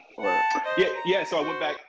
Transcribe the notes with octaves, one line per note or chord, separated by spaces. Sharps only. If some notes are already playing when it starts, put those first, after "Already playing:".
F#5 A5
C5 D#5
A#5
F#4 C5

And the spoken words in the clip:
or Yeah, yeah. So I went back.